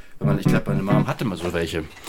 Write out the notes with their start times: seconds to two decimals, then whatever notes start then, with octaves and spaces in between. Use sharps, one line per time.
0.24 D2
0.45 D3 F#3 B3
0.68 D2
0.90 D3 F#3 B3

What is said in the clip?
man, ich glaube, meine Mom hatte mal so welche.